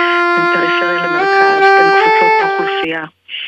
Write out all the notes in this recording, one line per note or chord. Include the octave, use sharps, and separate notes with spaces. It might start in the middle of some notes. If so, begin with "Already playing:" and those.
Already playing: F4
G4
G4
A4
G4